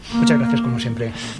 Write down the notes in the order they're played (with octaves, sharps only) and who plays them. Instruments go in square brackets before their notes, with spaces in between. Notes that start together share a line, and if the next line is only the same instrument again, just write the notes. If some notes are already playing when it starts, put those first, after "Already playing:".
[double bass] A#3